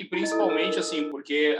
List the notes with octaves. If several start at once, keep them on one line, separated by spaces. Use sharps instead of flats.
E4
D#5
A4
D4
A#4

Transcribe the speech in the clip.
e principalmente assim, porque